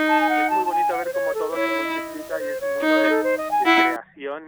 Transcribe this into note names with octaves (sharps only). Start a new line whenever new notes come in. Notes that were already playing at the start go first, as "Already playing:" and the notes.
Already playing: D#4
A5
G#5
F#5
A5
A5
G#5
F#5
C5
C#5
A4
C5
E4 C#5
C#5
D#5
D#5
D#5
C#5
C5
C#5
D#4
C#5
A4
C5
D#5
G#5
E4 F#5